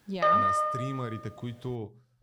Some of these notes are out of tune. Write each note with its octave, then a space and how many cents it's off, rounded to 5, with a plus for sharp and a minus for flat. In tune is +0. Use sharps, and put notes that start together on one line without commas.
D#5 -40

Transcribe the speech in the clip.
Я. На стримерите, които